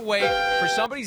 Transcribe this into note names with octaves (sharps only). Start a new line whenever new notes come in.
G4 B4 F5 G5